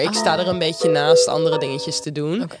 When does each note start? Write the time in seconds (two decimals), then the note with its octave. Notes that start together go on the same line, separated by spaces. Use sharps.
0.15 E4 F4 A4 E5 F5
0.80 G4 A4 B4 D#5 F5
1.07 B4
1.52 C#4 D5 D#5 A#5 D6